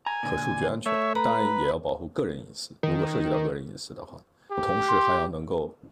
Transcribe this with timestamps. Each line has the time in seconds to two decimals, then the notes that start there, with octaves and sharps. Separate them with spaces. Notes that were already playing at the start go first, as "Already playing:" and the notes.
0.06 G#5 A#5
0.23 A#2 D3
0.86 A3 C#5 E5
1.15 B4 A#5
2.83 D#3
4.51 G4
4.88 C6